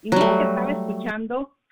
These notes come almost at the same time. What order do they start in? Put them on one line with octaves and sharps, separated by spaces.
F#3 G3 A3